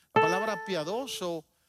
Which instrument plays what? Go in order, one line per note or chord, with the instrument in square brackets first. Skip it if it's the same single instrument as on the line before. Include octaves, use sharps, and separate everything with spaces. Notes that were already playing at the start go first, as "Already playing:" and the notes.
[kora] A4